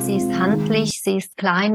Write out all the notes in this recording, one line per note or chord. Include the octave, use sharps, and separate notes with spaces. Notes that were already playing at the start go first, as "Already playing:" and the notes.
Already playing: C3 G#3 F4
C3 G#3 F4
D#3 G#3 D#4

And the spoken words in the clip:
Sie ist handlich, sie ist klein.